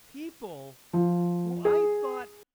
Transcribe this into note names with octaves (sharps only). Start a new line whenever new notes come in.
F3
G#4